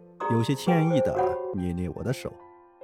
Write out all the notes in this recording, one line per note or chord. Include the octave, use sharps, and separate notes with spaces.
G4 G#4 D5 A#5 C6 D#6
G4 G#4 B4 G5 G#5
C5
F#4 G4 C#5 F#5 B5